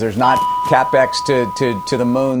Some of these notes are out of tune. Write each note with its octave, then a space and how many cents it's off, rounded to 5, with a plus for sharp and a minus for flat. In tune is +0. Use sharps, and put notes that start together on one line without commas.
B5 +0 D#6 +0